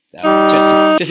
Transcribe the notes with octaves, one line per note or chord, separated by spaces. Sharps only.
G3 D#4